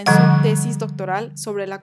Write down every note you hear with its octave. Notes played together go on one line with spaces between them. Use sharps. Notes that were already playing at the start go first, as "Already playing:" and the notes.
D3 F3 G3 F#5